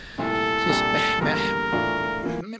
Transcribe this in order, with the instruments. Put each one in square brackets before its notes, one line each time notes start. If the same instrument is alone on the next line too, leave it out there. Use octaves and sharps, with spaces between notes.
[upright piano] C2 A#2 A3 E4 [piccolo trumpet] A4
[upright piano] C2 A#2 G3 D4 G4
[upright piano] E2 D3 G3 A#3 [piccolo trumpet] A#4
[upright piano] A2 E3 A3 D4 F4
E3 A#3 F4